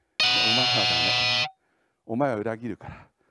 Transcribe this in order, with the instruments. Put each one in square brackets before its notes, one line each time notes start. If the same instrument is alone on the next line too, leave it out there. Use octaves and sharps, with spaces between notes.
[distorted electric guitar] D#5 F#5